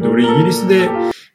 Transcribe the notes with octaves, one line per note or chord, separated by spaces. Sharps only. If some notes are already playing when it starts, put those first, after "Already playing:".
Already playing: A#2 G3 A#3 A#4
A#4
A4
A4
G4
F4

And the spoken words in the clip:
で、俺イギリスで、